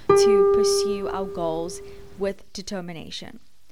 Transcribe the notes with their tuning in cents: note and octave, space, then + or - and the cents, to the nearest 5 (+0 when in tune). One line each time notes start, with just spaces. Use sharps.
G4 +30